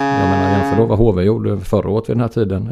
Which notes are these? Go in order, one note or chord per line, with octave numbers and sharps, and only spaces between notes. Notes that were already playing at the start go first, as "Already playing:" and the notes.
Already playing: C#3